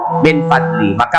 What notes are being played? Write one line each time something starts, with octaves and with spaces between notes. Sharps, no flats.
E3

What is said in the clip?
min fadli. Maka